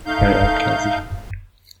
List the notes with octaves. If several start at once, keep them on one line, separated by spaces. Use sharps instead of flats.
A3 D#4 F5 G6